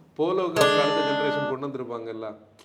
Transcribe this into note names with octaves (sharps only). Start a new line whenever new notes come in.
G#3 D4